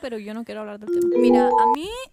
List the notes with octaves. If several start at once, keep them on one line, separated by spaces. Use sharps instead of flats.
F4
B3 F4 G#4 A#4 B4
B4 G5 G#5
A#4 A5 B5